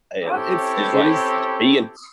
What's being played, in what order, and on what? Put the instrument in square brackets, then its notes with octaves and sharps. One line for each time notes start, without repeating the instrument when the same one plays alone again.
[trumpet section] C4 C#4 E4 G4 A4 C#5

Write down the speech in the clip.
And yeah, it's, it's like vegan.